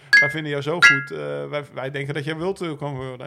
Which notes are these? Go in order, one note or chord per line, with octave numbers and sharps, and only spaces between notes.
G#6 C7
F6 G#6 B6 C7 E7 F7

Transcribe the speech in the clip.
Wij vinden jou zo goed. eh, wij, wij denken dat jij World kan worden.